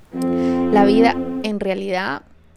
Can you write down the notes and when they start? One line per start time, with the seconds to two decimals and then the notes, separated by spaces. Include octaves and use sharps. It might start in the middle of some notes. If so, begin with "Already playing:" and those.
0.14 F2 C4